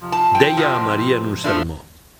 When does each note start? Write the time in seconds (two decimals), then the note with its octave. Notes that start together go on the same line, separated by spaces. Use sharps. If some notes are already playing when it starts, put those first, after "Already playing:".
Already playing: F2 C3 F3
0.12 A5
0.35 G5
0.57 F2 C3 F3
1.44 F3 A3 D4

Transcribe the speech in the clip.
deia a Maria en un sermó